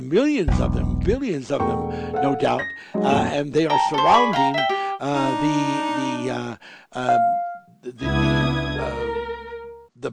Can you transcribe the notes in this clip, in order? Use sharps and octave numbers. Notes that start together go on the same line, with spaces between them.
E1 B1
E1 A3 A#4 G5 C#6
A4 F5 F#5
A#6
F#3 G#3 D#4
A#1 F2 F#3 A3 E7
G5 A5 A#5
A4 C5
G#4 D5 B5 C#6
F5 G5 A#5
E5 G5
G4
D4 D#4
F5
C#2 B3 D4 E4 D#6 G#6
A#4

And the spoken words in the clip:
millions of them, billions of them, no doubt, uh, and they are surrounding the the uh, um, the the uh, the